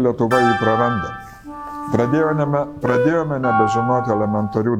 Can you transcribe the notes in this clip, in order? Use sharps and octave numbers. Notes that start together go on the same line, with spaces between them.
G5 D6 E6 G6 A6
D4
B4
G5 C#6 F6